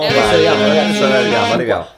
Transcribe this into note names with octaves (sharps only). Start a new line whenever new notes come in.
G#3
A#3